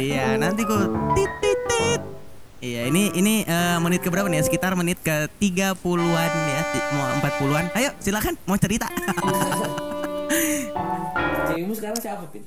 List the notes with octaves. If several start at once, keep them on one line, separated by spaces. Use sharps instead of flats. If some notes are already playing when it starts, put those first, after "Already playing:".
C4
A3
C#5
D#6
A2
D2
B5
A#6
B4
G4
G1
E3
C3 F#3
C4 F5
D4 G5
F4
F#3 D4 B5
E3 F#3 F#5 A5
D#2 F3 D4 E4 G#5 F6 A#6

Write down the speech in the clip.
Iya, nanti ku tit tit tit. Iya, ini ini eh, menit ke berapa nih? ya? Sekitar menit ke 30-an ya, mau 40-an. Ayo, silakan mau cerita. Cewekmu sekarang siapa, Pin?